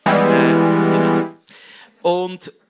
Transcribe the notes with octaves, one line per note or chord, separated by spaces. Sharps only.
E3 G3 G#3 B3